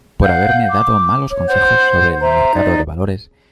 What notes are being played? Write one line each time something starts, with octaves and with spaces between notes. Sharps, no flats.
F5 F#5 G6
D6
C#5
C5 F#5 G6
C5 E5 A#5
D#4 D5